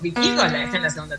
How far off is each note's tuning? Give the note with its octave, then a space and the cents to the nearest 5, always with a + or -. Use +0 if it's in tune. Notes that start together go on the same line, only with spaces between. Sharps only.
B3 -40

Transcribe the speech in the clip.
Vikingos, la dejé en la segunda